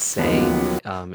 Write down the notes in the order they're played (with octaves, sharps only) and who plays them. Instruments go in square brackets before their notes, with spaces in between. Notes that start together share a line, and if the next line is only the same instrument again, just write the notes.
[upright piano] D#2 D#3 G#3 B3 D#4 [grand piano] F3
[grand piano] F#3
F#3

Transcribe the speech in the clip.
say, um,